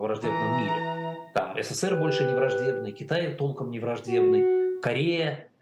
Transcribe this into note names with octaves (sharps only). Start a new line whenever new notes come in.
E3 A#5
G4 B4
F#4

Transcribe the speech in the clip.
враждебном мире. Там СССР больше не враждебный, Китай толком не враждебный, Корея